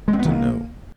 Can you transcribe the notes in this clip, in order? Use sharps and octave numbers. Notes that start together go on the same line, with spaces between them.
G#3
C4
B3
D#3
A#3